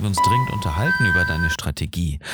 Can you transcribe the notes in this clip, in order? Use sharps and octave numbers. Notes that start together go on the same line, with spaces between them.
B5
G6